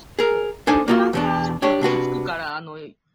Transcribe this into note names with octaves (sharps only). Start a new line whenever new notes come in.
G#4 A#4
D4 D#4 A4 C5 G#5
A#3 F4 F#4
E2 B2 D4
D4 G4 C#5
C3 D4 F#4 B4